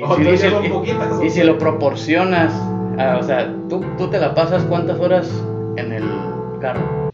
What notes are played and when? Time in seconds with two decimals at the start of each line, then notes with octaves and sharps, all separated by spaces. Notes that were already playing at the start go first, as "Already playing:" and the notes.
0.15 G1 G2 E3 A3
0.87 B2 A3 E4
1.61 A2 G3 C4
2.34 B1 A2 F#3 A3
3.08 A1 A2 E3 G3 B3
3.81 D2 C3 G3 C4
4.55 A2 E3 B3 F#4
5.29 B1 A2 G3
6.01 B1 B2 A3 C4 F#4
6.75 E1 D2 C3 F#3 B3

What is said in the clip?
si- y ya si, son y- poquitas. y si lo proporcionas, a- o sea, ¿tú, tú te la pasas cuántas horas en el carro.